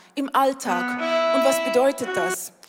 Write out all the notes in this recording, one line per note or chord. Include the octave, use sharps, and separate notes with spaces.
B3
E4
F#4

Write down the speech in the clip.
im Alltag. Und was bedeutet das?